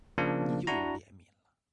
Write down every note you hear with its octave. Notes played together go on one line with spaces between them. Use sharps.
C#3 F3 A#3 D4
D4 E4 F#4 A#5